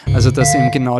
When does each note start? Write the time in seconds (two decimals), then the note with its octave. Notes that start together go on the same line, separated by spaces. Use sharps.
0.07 C#2 G#2 C#3
0.41 D3 F5 B6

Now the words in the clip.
Also dass eben genau